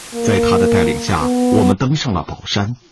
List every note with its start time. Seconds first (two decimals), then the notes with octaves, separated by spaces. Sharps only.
0.14 A#3
1.21 B3